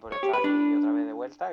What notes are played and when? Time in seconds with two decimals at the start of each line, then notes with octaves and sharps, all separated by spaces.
0.12 C#5
0.23 G4
0.33 B4
0.44 D4